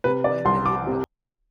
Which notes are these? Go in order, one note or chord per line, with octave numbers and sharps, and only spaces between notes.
C3 B4
D5
C2 C6
D6
C3